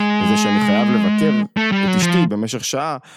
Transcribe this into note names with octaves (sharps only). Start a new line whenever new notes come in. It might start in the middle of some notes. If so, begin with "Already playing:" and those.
Already playing: G#3
A3
G3
F#3
F3